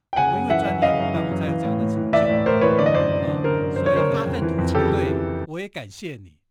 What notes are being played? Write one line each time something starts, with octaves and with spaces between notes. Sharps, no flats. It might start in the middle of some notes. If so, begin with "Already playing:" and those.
G5
C#3 F#5 G#5
F#2
E3 E5 F#5
F#2
C#3 D#5 F5
F#2
E3
F#2
E3
A2
A2
E3
E3 D5 E5
A2
A2 A#4 C5
E3 B4 C#5
D3 D5
D#5
F#2 C5 D5
F#2
D3
D3 A#4 C5
F#2
F#2 C5
C#5
D3 A#4 C5
C#3
F2
E3
F2
C#3 G4 A4
F2
E3